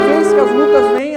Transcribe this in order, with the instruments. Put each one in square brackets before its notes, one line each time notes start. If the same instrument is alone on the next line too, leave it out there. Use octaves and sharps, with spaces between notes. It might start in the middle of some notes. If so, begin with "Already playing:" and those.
Already playing: [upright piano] G#3 E4 [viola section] G4
[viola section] G#4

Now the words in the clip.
vez que as lutas vêm,